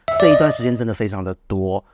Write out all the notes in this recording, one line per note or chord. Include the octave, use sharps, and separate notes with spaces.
E5
D5
D#5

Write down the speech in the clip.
这一段时间真的非常的多。